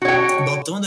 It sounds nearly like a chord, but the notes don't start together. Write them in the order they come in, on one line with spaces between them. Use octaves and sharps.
F#4 C#5 G5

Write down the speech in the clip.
dotando